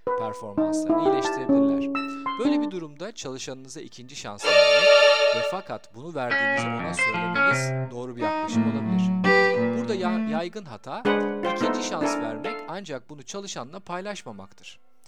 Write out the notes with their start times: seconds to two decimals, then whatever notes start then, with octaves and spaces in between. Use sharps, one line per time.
0.07 B4
0.58 D#4
0.90 E4
1.06 G4
1.25 A5
1.49 C#4
1.95 E6
2.26 C6
2.45 D4
4.43 A4 D5 D#5 F6
6.31 C#4
6.57 A#2
6.79 F2
6.99 C5
7.14 F3
7.35 C#4
7.51 C3
8.21 D#4
8.51 A2 A#3
8.86 F#3
9.24 G4 B4
9.58 A#2
10.02 A3
11.05 G#3 D4 G#4 B4 C5 F#5
11.43 F4 C5 G5
11.61 B3 D#4 E4 A4 C5
12.01 D4 E4 A4 A#4 G#5
12.44 A4 F5